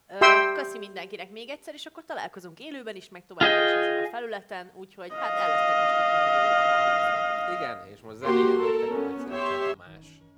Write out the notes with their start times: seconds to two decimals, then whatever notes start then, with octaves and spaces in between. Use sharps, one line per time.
0.21 G4 E5 G5 C6 E6
3.41 F4 G#4 D#5 G5
5.17 D#5 F5
8.24 A#3 F#4 G4 A#4 C6
8.59 A4 A#4
8.88 B3 C#4
9.30 G4 C#5 E5 C6